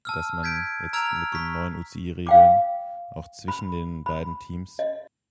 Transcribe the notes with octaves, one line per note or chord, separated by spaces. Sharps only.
A5 E6 F6
G6 G#6 B6 D7
A#5 E6 F6 G#6 D7 F7
C#6 B6
F5 G5 D6
B5
B5
D#5